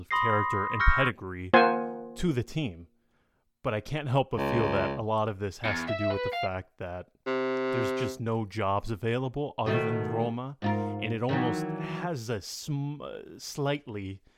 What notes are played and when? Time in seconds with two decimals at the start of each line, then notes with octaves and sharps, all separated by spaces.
0.11 B5 C6 D#6 A#6 C7
0.80 C#6 E6 F6 G6 A#6 C#7
1.53 A#3 F4 C5 F#5 G#5
4.37 C#2
5.65 E2
5.88 E5
6.10 B4
6.33 F5
7.27 C3
9.66 B2 D#3 A3
10.62 G#2 F4 A#4
11.29 D#3 E3 F#3